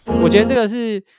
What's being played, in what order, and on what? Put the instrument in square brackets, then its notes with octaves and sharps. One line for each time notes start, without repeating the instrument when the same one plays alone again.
[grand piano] F2 F3 G#3 [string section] A#3